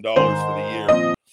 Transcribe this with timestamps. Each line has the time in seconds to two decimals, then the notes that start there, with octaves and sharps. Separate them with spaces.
0.16 G#2 D#3 G#3 C5
0.88 A#2 F3 C4 D#5